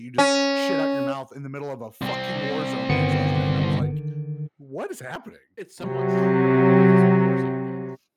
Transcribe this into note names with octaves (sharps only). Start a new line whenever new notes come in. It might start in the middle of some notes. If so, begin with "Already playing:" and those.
C#4
C2 C4
G1 D3 D#3 B3 C#7
C3 F#3